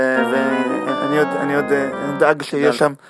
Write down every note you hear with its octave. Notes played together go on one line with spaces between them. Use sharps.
B2 A#3 A#4
A#3 A#4
G#3
B3 B4
B2
D#4 D#5
C3 D4 D5
F#3
C#4 C#5
D#3
F2 G#3 G#4
C3
G3 G4
F#3